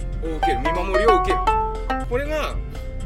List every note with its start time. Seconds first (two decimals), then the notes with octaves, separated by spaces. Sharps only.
0.43 G5
0.65 E4
0.94 D#5
1.08 F#4
1.30 F#4
1.47 A4
1.90 C4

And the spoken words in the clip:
受ける。見守りを受ける。これが